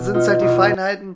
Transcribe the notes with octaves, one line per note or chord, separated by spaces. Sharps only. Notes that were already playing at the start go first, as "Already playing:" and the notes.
Already playing: B2
D#4 F4
E2 B2 D#4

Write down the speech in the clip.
sind es halt die Feinheiten,